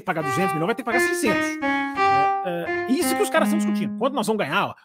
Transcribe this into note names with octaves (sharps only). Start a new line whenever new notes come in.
G4
F4
D#4
C#4
G4
F4
C4
G#3